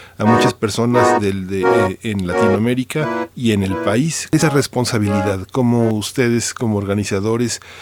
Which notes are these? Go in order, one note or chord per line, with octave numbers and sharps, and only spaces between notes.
A#2 G#3 B3 D#4 F#4
A#2 G#3 B3 D#4 F#4
B2 A#3 C#4 F#4 A#4
B2 A#3 C#4 F#4 A#4
A#2 A#3 E4 B4
A#2 A#3 E4 B4
G#3 C#4 G#4
G#3 C#4 G#4
A#2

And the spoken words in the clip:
a muchas personas del, de, eh, en Latinoamérica y en el país. Esa responsabilidad, como ustedes como organizadores